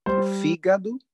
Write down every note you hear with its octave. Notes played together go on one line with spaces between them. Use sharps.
G3 C5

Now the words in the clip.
o fígado